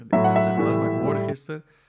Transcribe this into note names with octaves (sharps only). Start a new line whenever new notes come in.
A2 F#3 E5
F#5
E5
A2 E3 G3
A2 G3